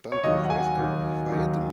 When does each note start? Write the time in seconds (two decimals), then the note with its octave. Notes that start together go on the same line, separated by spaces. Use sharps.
0.12 C#5
0.24 D#2 D#3 F#3 D#5
0.45 F#5
0.50 G#5
0.77 D#2 D#3 F#3
1.30 D#2 D#3 F#3